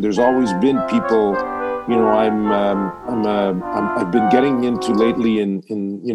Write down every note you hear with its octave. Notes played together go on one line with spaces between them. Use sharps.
C4 F4 G#5
A5
C4 F4 E5
C#5
B3 D4 G4 C5
B4
A#3 C#4 F#4
G#3 C4 F4 A4
A4
B3 D#4 F#4
D#5
B3 D4 F4
E5
C4 D#4 G4 F#5
C4 D#4 F#4
C5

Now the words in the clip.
There's always been people you know i'm um, i'm uh, I'm i've been getting into lately in in you